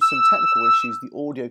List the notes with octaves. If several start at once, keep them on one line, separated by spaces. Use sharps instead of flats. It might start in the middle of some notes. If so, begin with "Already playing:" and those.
E6